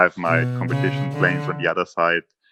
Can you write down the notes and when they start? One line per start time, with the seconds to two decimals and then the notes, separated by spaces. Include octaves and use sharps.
0.26 B2
0.70 C#3
1.13 D3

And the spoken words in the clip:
have my competition planes on the other side